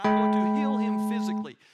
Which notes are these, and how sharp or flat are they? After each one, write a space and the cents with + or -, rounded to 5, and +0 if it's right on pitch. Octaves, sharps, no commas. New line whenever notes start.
G#3 +40 G5 +0 B5 +0